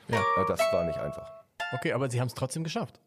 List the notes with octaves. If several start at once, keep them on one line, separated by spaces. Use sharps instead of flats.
A#4 C#5 D6
E5 C#6
F5 A5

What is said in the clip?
Ja. Äh, das war nicht einfach. Okay, aber Sie haben es trotzdem geschafft.